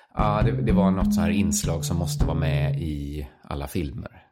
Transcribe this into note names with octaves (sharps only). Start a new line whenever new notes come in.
D3
C3
F#3
G#3
D3
C#3